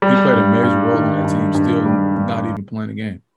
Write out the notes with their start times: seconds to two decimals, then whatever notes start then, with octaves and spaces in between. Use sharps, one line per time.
0.02 G3
0.33 G2
0.63 G2
0.94 D#3
1.24 G2
1.55 G2
1.86 G3
2.16 G2